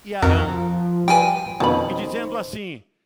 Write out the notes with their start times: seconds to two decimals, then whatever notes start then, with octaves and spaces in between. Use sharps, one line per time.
0.22 F2 F3 F#4 A#4
1.08 F#3 G3 F4 B4 G5 G#5
1.60 F2 B2 D#3 C#4 D#4 C5 B5